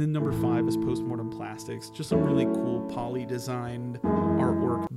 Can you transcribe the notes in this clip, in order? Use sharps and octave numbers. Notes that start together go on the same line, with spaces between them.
A2 E3 A3
F#3 A3 C#4 E4
F#2 E3 G#3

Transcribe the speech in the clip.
then number five is Postmortem Plastics, just some really cool poly designed artwork,